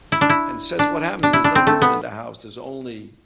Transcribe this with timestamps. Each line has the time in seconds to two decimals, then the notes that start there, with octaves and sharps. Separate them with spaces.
0.12 E4
0.21 D4
0.30 E4
0.79 D4
1.23 D4
1.33 E4
1.44 D4
1.55 C4
1.67 A3
1.82 B3